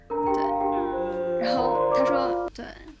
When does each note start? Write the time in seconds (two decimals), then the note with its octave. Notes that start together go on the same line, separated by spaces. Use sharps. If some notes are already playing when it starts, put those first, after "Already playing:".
0.10 D4 A#4 A#5
0.27 D4 G4 G5
0.43 A#4 F5
0.60 D4 G4 G5
0.76 F4
0.92 C5
1.10 C5
1.26 C5
1.41 D5 F5
1.58 F4 A#4 A#5
1.74 C5 D5 C6
1.90 D5 D6
2.07 F4 F5 F6
2.24 F4